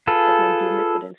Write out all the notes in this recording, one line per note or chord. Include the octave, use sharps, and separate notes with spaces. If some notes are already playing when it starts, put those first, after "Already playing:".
F4 G#4 A4 B4